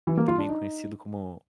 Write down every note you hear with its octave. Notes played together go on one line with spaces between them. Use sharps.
E3
A#3
F4
D4
D#4